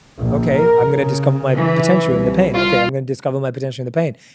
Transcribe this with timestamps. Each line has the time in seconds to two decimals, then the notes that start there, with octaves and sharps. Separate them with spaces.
0.18 A#1
0.57 A#4
0.96 C#3
1.53 E3
2.08 C2
2.56 F4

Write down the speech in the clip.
okay, I'm going to discover my potential in the pain. Okay, I'm going to discover my potential in the pain.